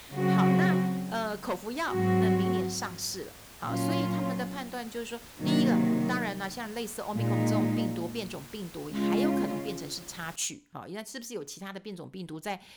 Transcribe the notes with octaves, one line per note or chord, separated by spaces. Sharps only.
C#3 F#3 C4 F#4
G#2 F#3 C4 F#4
A#2 F#3 C#4 F4
C3 D#3 F#3 A#3
A#2 G#3 D#4
C#3 G#3 C#4 F4